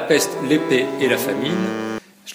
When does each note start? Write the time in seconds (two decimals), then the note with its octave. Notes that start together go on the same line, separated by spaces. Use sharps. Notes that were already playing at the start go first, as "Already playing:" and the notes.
Already playing: C#4 A#4
0.14 E3 G3
0.25 F3
0.34 E3 E4
0.58 E4
0.79 C#3 E4
1.02 A#2 G3
1.23 C#3 G3
1.45 A2 E5
1.67 A#4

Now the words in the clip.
peste, l'épée et la famine, je